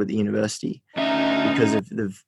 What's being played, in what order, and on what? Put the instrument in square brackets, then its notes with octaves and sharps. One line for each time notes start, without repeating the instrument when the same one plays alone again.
[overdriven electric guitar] D2 E5 [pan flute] C#4 [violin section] D#4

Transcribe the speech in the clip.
at the university because of the